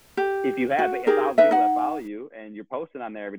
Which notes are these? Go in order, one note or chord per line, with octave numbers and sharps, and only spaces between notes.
G4
F#4
D#4 G4 G#4 A#4
D#4 B4 E5
D#4 F#5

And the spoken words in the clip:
if you have a thousand people that follow you and you're posting on there every